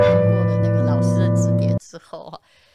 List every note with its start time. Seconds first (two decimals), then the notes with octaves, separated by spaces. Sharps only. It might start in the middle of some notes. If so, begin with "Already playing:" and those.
Already playing: A2 B4 D5
0.08 F3
0.26 A2
0.44 A2
0.62 A2
0.80 B3
0.99 F3
1.16 A2
1.34 F3
1.53 F3